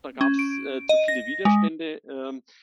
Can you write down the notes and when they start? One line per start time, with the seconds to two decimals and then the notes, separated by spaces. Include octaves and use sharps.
0.21 C#4
0.39 D7
0.89 D#5
1.08 A#6
1.45 G#3